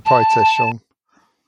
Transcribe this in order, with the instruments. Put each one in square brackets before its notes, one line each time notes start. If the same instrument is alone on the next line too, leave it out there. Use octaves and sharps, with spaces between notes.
[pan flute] A5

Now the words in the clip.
protest, Sean?